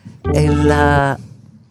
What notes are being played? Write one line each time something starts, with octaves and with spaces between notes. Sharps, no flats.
E2 D3 G4
A4